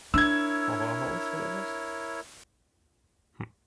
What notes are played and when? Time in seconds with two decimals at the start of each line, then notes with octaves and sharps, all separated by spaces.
0.14 D4 E4 A#4 C#5 E6 G#6